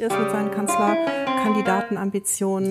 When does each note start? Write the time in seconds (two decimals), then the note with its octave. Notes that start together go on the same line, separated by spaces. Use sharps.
0.10 C#3 G3 G4
0.68 F4
0.87 E4
1.07 C#4
1.27 C4
1.46 C4
1.65 A#3